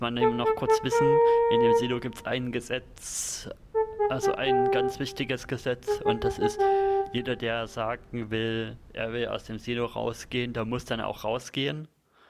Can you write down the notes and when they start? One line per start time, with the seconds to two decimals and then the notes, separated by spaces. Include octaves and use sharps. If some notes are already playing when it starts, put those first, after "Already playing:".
0.20 A4
0.44 A4
0.67 A4
0.91 A#4
3.74 A4
3.99 G#4
4.22 G4
4.46 G4
5.87 G#4
6.05 G#4
6.23 G4
6.41 G#4
6.58 G4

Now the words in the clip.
man eben noch kurz wissen. In dem Silo gibt es ein Gesetz, also ein ganz wichtiges Gesetz, und das ist, jeder, der sagen will, er will aus dem Silo rausgehen, der muss dann auch rausgehen.